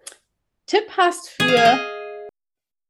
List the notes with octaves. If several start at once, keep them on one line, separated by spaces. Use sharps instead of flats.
G#4
F5
G#5
D#5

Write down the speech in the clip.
Tipp hast für